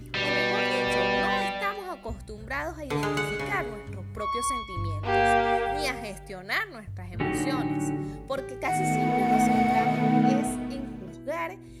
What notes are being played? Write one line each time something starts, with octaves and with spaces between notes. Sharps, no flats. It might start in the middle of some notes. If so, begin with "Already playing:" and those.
B2 G3
D3
G#3
F#5
C#3
C#6
A#3 G4
D3 F#3 C#4 D#4 F#4 G4
D#3 A3 B3 F#5